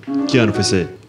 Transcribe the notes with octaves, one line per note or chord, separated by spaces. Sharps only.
C#3
D4
E3
D#4
F#4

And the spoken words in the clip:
Que ano foi isso aí?